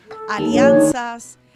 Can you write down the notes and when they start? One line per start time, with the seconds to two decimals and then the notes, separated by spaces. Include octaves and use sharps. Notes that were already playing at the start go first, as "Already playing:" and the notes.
0.08 A4
0.38 D#2
0.52 A#1 D4 G#4 C#5
0.72 D#3